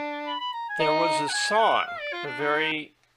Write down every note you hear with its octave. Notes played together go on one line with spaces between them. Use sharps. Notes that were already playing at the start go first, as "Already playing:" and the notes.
Already playing: D4
B5
B5
A#5
G#5
D#4 A#5
F#5
G#5
F#5
F5
D5
F4
D4
D#4